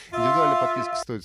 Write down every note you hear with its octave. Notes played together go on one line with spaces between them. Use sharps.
F4 E5